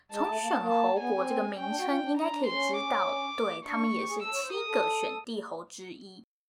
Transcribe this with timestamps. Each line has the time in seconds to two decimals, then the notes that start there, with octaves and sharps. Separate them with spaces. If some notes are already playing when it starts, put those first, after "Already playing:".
0.12 G#3 A5
0.27 A3
0.41 A#3
0.51 B3
0.60 A#3
0.70 A5
1.00 B3 G#5
1.15 C4
1.58 C#4 G5
1.69 D4
1.78 F#4
1.88 F4
2.03 D4
2.12 D#4
2.18 D4 A#5
2.32 D4
2.46 C#4 C6
2.76 D6
3.65 D4 C#6
3.94 G4
4.09 G#4
4.23 A4 E6
4.33 C#5
4.43 C5
4.53 A#4 D#6
4.67 A4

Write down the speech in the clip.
从选侯国这个名称，应该可以知道，对，他们也是七个选帝侯之一。